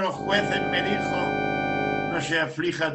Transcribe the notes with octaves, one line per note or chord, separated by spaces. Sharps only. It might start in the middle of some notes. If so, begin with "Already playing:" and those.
G#1 C#3 D4 F#5 G5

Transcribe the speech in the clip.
los jueces me dijo, no se aflija